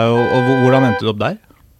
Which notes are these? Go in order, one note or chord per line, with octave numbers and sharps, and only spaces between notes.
B4 G5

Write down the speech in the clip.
og, og hvordan endte du opp der?